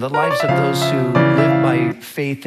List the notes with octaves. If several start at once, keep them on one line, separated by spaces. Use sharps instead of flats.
A#4
C#5
D5
E5
C#3 F3 F5
E5
C#3 E3 D5
E5
F5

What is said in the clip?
the lives of those who lived by faith